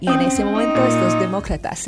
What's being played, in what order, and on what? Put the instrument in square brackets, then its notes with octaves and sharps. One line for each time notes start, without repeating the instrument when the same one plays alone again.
[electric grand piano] C4 [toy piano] C#4 D#6
[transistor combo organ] D#4
[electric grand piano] A#2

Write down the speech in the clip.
y en ese momento estos demócratas.